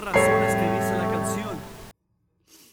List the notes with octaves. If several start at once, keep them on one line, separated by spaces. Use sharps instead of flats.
F2 A2 G3 A3 A4 C#5 C7